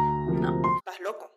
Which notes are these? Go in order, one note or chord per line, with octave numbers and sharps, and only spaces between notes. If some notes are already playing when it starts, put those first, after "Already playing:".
Already playing: D2 A#5
C3 F3 A#3
C6